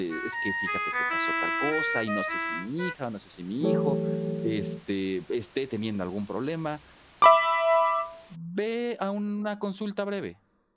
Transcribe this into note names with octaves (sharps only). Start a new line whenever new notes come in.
F#4
A#5
G#4
B3
E4
A#4
D#5
E4
B4
E3 F#3 A3 G4 A4 C#5
E5 B5 D6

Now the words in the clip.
es que fíjate que pasó tal cosa y no sé si mi hija no sé si mi hijo este, esté teniendo algún problema. Ve a una consulta breve,